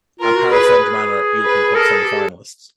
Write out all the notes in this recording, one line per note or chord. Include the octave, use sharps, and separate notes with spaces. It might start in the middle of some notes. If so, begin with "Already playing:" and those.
F4 A#4
F#4
G#4 B4
B4
A4 A#4
G#4
G4